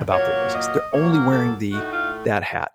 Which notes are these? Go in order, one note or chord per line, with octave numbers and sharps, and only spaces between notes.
A#2 F#3 A#3 C#5
D#5
A#2 F#3 A#3 C#5
A#4
A4
A2 A3 D#4 F#4
F4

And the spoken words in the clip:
about their business. They're only wearing the that hat.